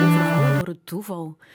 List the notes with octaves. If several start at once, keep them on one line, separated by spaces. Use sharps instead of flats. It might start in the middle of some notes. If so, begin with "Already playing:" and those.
Already playing: E3 D4
C#3